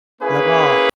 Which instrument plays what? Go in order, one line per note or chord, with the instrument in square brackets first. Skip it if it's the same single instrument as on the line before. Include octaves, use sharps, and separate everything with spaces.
[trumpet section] A#3 C#4 E4 G#4 B4